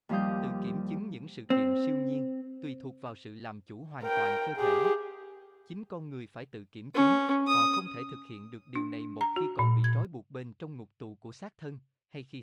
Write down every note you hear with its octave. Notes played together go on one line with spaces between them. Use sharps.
D#2 F3 G3 F5 D#6 G6
C4
A#4 G5
G4 G#4
C#4
D#6
D4
A#5
F#4
A#2
G#6